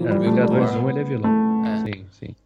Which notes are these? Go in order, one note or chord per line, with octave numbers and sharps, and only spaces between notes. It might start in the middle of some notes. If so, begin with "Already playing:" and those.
Already playing: E3 F3
G3
A3
G3
B3
A3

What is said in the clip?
No é, primeiro Vingadores Thor... 1 ele é vilão. É. Sim, sim.